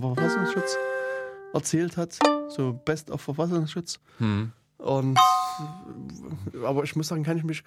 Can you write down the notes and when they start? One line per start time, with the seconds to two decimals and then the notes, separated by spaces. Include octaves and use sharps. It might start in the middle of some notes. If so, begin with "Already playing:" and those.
0.17 A#3 G4
0.55 C5
2.21 D4 D5
5.16 F#5 C6 D#6